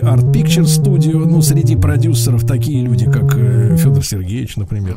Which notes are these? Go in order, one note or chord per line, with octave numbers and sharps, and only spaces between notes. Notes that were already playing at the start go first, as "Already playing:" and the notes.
A#2
B2
C#3
D#3
E3
D#3
C#3
D#3
D#3
E3
D#3
C#3
A#2
F#2
A#2
B2
C#3
C#3
B2
A#2
E3
C#3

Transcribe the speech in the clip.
Art Picture Studio. Ну, среди продюсеров такие люди, как э, Федор Сергеевич, например.